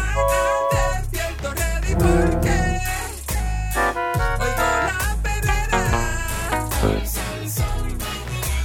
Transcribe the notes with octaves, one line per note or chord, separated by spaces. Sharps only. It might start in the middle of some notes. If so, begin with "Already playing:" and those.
C#5 E5 B5 C#6
D#2 E3 F3
B3 C#4 F4 G4 D5 A5
F4 B4
A#4 C#5 F#5
C5 F#5
E4 A#4 F5 A5
G4
F#3 A#3
A#2
B3 D#4
G#1